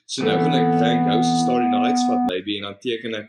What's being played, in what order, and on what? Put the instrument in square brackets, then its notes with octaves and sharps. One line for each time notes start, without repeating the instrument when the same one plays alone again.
[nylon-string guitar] E3 A3 C4 E4 [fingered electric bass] B3